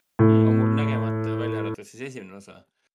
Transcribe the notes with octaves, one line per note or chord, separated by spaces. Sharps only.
A2